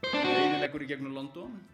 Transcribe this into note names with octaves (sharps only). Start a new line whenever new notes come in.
C5
D4
F#4